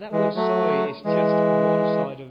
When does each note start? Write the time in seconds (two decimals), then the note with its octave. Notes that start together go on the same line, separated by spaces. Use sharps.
0.12 E3 G#3
0.35 F#3 A3
1.04 E3 G#3